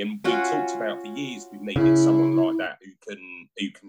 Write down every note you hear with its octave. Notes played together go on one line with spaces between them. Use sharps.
C#4 F4 F#4
C#3 E4